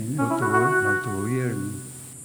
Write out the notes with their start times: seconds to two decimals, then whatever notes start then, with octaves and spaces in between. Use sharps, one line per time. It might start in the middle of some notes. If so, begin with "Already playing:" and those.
0.19 C#4
0.30 E4
0.42 F#4
0.54 F#4
0.65 F#4